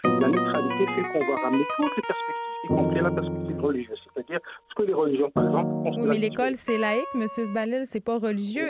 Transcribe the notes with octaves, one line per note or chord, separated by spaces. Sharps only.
A#2 F#3 B3 D#5
C#5
C#5
D#5
C#5
B4
G#4
F#4
F4
D#4
B4
D#5
C#5
B4
A#4
F2 D#3 F#3
D#3 F#3 A#3
C#5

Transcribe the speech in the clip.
La neutralité fait qu'on va ramener toutes les perspectives, y compris la perspective religieuse. C'est-à-dire, ce que les religions, par exemple, Oui, mais l'école, c'est laïque, M. Zbalil, c'est pas religieux.